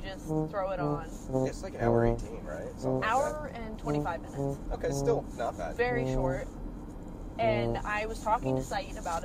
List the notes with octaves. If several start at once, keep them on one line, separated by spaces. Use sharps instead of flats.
D#3
D3
C3
A#2
C3
D3
C#3
C#3
C3
A#2
C3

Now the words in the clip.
just throw it on. It's like an hour 18, right? Something like Hour and 25 minutes. Okay, still not bad. Very short. And I was talking to Saeed about